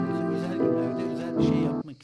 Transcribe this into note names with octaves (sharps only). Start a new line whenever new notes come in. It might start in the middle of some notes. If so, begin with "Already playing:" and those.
Already playing: A2 F3 C4 E4 G4
B2 B3 E4 G4
E2 D3 A3 E4